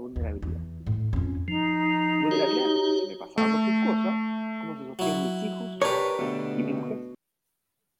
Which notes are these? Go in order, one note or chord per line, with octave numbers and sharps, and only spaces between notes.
D#2
E2
A2
F2 C#4
F3 D#4
F#4 G4 C#5
A3
F#3 E4
D4 G4 A#4 B4 C#5
B2 D3 A3